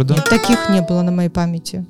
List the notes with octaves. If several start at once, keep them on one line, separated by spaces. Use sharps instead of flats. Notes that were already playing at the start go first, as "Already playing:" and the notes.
C#4
A#4
A4
G3
E4